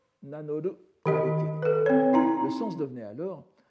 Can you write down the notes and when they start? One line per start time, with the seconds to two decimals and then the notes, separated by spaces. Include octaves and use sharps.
1.06 D#3 G4 D#5
1.62 A4 B4
1.86 C4 C#5
2.13 D#4 E4 A#5